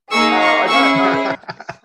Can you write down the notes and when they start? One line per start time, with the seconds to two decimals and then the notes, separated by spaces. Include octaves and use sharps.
0.11 A#3 D#4 G#4 C#6 E6
0.40 A#5 C#6
0.67 C#4 E4 G#4 C#6 E6